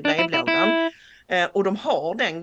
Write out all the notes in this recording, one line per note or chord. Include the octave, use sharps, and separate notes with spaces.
D4
E4
E4
E4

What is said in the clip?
brevlådan. Eh, och de har den